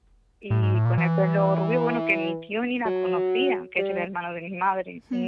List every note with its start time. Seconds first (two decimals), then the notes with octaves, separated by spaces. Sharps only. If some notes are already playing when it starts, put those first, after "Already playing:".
0.50 A2
0.62 G#2
0.74 A2
0.85 A#2
0.98 E3
2.85 F#3
3.78 G3